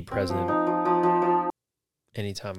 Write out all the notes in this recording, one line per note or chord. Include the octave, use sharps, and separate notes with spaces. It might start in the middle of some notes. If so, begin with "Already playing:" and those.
C4
F3
D#4
F3
F3
F3
F3